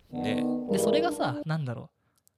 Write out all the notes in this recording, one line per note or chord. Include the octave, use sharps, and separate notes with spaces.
D3 D#3 B3
G2 E3 G3 G#3 A#4
D4